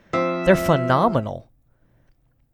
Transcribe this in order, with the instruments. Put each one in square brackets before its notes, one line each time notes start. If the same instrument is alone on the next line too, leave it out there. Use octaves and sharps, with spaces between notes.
[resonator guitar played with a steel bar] F3 [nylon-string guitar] C4 [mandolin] E5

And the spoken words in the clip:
They're phenomenal.